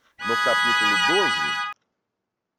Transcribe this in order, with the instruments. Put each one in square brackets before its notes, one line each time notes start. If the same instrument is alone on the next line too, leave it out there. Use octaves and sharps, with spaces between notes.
[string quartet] G#5 B5 D#6 F#6 G#6